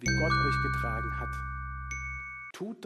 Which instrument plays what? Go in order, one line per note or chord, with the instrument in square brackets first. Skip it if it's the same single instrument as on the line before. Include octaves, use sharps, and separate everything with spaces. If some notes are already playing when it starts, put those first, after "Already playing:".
[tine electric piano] C2 [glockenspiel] G6 C#7
[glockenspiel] D6 F#6
C#7